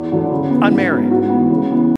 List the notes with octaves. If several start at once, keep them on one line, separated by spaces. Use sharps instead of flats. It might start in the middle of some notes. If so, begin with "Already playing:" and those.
Already playing: E2
D3 F#3
C#3
E3 B3
G#2
F#3 B3
G#2 F#4
E3 B3
C#3
E3 B3